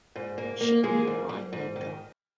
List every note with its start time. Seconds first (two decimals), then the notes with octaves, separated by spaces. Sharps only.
0.16 G#2
0.38 A#3
0.61 A#3
0.83 G#3 A#3 G#4
1.07 G#2
1.29 G#2
1.53 G#2
1.76 D#3